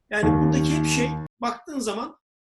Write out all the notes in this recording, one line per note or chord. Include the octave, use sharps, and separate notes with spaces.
D#2 D#3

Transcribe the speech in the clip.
Yani buradaki hep şey baktığın zaman